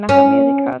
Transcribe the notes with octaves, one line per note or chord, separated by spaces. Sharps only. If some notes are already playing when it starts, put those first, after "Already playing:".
C#4